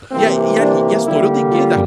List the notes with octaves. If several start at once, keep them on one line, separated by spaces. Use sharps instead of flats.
C3 E3 A#3 C4
D4
D3 G3 A#3 E4
F4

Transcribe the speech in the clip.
jeg, jeg, jeg står og digger, det er Mhm.